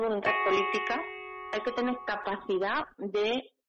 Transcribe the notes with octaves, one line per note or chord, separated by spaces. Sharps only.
F#4 G#4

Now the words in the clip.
voluntad política, hay que tener capacidad de